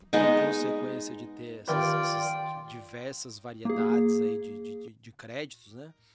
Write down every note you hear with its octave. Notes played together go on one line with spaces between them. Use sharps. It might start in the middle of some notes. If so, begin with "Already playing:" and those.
G#3 B3 D#4
D#2 D#3 F4 B4 D5 G5
A#3 G#4